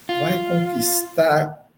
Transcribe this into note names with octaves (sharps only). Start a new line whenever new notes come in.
F4